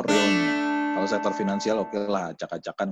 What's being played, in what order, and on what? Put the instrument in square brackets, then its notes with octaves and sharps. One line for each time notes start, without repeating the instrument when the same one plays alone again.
[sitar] A3 D4